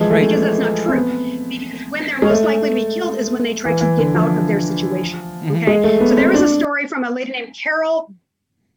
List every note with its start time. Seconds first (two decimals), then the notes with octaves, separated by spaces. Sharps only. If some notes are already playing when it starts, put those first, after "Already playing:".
Already playing: E3 F3 G#3
0.10 A3
0.88 C4
0.94 B3
2.22 G#3
2.30 A3
3.65 E3
3.81 E3
3.99 D3
4.15 F3
5.67 G#3
5.84 A3
6.00 B3
6.17 C4
6.34 D4